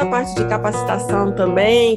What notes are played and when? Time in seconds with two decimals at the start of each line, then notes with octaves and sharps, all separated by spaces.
0.01 F#3
0.36 A#2
0.73 B3
1.09 A#2
1.46 F#3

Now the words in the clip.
a parte de capacitação também